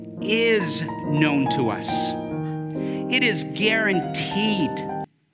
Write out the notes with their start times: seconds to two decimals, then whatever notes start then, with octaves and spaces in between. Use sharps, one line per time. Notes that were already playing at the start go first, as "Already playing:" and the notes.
Already playing: A2 F3 A#3 D#4
0.17 F3 A#3 D#4
0.60 A2 B5
0.88 A#5
1.04 F3 A#3 D#4
1.17 A#5
1.46 A2 G#5
1.88 F3 A#3 D#4 G5
2.31 D#3
2.75 G3 C4 D#4
3.18 D#3
3.60 G3 C4 D#4
3.93 F#5
4.02 D#3 F5
4.31 A5
4.45 G3 C4 D#4
4.60 A5
4.88 D#3 G5